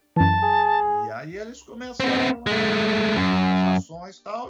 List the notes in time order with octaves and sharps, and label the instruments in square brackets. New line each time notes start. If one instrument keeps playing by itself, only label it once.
[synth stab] F#2 E3 [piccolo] A5
[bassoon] G#4
[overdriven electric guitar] B3 C4
G#3 A3
F#2